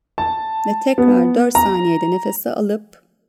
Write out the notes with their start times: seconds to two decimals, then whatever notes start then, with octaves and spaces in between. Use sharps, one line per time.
0.18 A5
0.98 B3
1.55 A#5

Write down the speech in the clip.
Ve tekrar 4 saniyede nefesi alıp